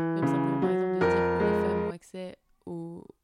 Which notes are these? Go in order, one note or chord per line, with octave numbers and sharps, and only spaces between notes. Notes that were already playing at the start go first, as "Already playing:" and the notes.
Already playing: E3
C#3
F#3
F2 A#4
G#3